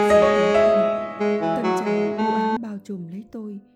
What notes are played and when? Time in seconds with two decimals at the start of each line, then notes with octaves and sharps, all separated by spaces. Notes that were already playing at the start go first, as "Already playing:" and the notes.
Already playing: G#3 G#4
0.10 D#5
0.22 C#5
0.54 E5
1.20 G#3
1.41 E3
1.63 F#3
1.85 G#3
2.18 A3